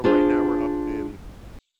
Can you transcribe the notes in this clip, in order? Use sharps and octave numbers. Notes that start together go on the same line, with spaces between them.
D4 F4 G#4 C5